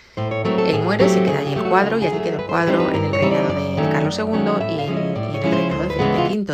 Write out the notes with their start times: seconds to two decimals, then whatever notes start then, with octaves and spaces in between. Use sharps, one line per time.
0.17 A2 C5
0.31 C#5
0.45 F#3 A3 C4 A#4
0.58 A4
0.73 A2 G#4
1.00 F#3 A3 C4 G4
1.28 C#3 G#4
1.47 G4
1.56 F#3 A3
1.65 F#4
1.83 C#3 F4
2.02 G#4
2.11 F#3 A3
2.20 G#4
2.39 G2 B4
2.49 C5
2.60 B4
2.66 E3 G3 C4 D#4 C5
2.80 B4
2.94 G2 A#4
3.13 C#5
3.22 E3 G3 C4 D#4
3.31 D5
3.49 F#2 D5
3.77 D#3 F#3 A3 C#4
4.05 F#2
4.33 D#3 F#3 A3 C#4
4.61 A2 E5
4.79 F5
4.88 F3 G#3 C#4 E4
4.97 D#5
5.15 A2 D5
5.34 C#5
5.44 F3 G#3 C#4 E4
5.53 C5
5.71 D2 C5
5.90 B4
5.99 C#3 E3 G#3 B3
6.18 F4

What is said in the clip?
Él muere, se queda allí el cuadro, y allí quedó el cuadro en el reinado de, Carlos II y en, y en el reinado de Felipe V.